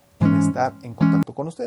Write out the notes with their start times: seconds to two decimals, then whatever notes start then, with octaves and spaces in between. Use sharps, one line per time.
0.21 G#2 E3 G#3 C#4
1.01 E3 G#3 C#4